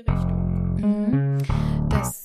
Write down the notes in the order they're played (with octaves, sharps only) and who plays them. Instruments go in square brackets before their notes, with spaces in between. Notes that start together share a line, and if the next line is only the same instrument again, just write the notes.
[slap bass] F1
G#3
C#3
D1
B1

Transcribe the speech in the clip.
Richtung? Mhm. Das